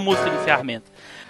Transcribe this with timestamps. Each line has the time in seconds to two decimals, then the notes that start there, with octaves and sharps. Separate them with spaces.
0.10 B2 F#3 A3 G#4
0.48 B2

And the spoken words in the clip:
música de encerramento.